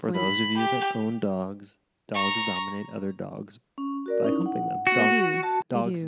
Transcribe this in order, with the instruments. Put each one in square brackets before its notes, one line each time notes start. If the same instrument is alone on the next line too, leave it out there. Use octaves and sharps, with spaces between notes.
[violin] B5
G4
[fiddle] A#5 C#6
[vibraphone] C#4
F#4 A#4 D5
C#4 D#4 E4
F#5
[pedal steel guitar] F#4
[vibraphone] F#4 A5